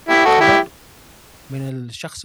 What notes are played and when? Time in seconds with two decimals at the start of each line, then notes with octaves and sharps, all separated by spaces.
0.09 E4 G4
0.25 F#4 A4
0.41 E4 G4